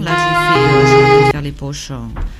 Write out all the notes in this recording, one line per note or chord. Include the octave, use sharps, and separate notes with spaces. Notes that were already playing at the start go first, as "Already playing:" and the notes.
Already playing: D#3
F4
C3 G#4
D#3
C3
D#3
C3
D#3
C3